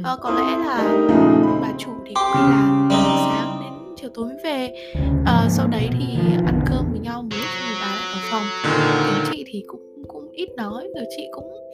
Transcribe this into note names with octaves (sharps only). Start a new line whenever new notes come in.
C4 E4 A4 C5 D#6
G3 A3 D4 D#4 G4 A#4
A#2 C#3 F3 G#3 A3 D#4
C4 B5
G4 G5 C6 D6
C#3
G3 C4 D#4
D2 C#3
G#2 F3 G#3 A#3
B2
D#3 F3
A#1 E2 B2 D3
F#3
A#2 D3 D#3